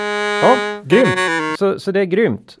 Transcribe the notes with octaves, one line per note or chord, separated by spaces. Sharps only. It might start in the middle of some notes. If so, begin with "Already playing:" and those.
Already playing: G#3
F#3
F#3
F#3
E3
D#3